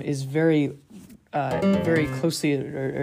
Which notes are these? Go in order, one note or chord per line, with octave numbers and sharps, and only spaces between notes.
E2
G3
F2
A#2
C3